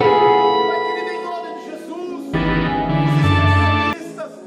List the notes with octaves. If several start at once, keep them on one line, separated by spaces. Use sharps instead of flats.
F4 G#4 A4 B4 F#5 B5
G1 D#3 E3 B3 G4 A6
G#5
D3 E3
F#2 A3 D4 A5